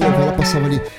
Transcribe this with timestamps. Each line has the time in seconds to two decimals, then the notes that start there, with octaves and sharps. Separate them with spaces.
0.01 F#3
0.41 A4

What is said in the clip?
novela passava ali